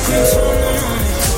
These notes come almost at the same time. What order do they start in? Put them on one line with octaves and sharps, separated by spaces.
D#5 B4 A4 C5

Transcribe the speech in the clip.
qui in fondo non è